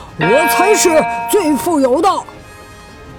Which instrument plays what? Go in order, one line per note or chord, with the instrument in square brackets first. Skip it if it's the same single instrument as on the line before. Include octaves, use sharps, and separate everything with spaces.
[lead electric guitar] F5 A#5